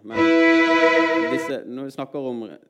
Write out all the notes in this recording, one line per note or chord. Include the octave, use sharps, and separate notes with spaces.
E4 B4